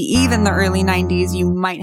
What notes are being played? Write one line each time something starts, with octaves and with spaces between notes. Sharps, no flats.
F2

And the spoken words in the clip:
even the early 90s, you might